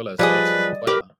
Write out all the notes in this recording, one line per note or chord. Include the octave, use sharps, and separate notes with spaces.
F3 G3 G#4 B4 D5 D#5 D#6
G4 A#4 B4 D6